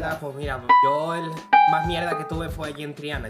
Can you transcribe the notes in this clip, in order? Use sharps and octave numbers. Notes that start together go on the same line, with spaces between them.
B5
G5 G#5
A4